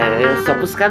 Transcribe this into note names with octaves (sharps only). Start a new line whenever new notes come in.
D3 A#3
D3 A#3
G#1 B3